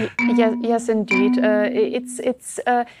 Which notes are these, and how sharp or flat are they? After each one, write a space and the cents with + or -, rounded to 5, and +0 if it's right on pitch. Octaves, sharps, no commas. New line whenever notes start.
B3 -45
B3 +15